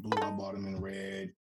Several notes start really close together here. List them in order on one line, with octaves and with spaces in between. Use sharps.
B4 A4 D#4